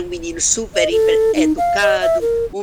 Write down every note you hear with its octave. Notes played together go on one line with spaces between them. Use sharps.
D#5
A4
D#4
F5
D#5
E5
A#4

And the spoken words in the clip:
um menino super, hiper educado, um